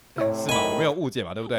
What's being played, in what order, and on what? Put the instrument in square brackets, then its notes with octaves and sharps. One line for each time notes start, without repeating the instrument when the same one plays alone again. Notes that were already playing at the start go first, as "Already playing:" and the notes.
[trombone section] A2 C3 [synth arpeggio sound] E4 C#5
[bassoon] D#3 [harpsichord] G#5 B5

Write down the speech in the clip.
是吗？我没有误解嘛，对不对？